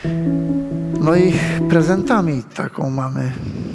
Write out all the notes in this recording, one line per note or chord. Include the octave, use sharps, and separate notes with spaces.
E3
C#4
C#4
E3
E4
E3
E3
E4
F4
C#4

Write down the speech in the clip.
No i prezentami taką mamy